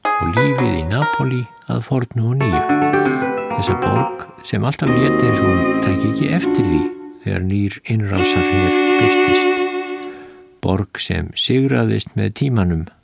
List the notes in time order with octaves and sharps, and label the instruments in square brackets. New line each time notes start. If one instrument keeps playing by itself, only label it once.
[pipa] G#4
B4
F#3
A#4
[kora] A3
F#4
D3
A3
G4
C3
B4
E5
A#3
B2
C4
A#3
[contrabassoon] D#2 [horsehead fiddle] C4 D#5 [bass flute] F#4
[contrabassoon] A1
[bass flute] D4 [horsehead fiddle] F4 F#4
[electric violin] D4 F#4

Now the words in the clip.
og lífið í Napoli að fornu og nýju. Þessa borg sem alltaf leta eins og hún tæki ekki eftir því þegar nýr innrásar hér byrtist. Borg sem sigraðist með tímanum